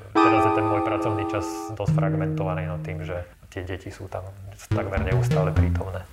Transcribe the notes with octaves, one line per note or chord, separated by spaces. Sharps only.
E4 G#4 G5 A5 D6 D#6
D#3
A2
D2
B2
D#3
F2